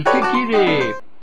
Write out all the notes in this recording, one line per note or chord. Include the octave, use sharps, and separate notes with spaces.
F#4 G4 A4 B4 C#5 D5
F#4 A5 D6
C6
D#4 G4 F#5
B3 D4 A4
C5